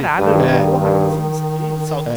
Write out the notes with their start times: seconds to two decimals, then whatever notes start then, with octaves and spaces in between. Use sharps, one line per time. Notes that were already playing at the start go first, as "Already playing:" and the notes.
0.18 G2 D#3
0.49 G2
0.80 G2